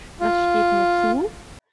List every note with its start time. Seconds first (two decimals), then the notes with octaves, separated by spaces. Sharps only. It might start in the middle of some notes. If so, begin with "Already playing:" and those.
0.20 F4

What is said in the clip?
was steht mir zu?